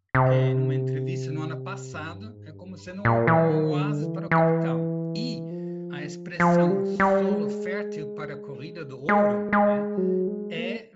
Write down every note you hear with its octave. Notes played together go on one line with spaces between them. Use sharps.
C3
G2
G#2
G2
G#2
A#2
E3
D#3
D3
E3
E3
F3
F3
G3
G3
G#3
G#3
G#3
F#3
G#3
A#3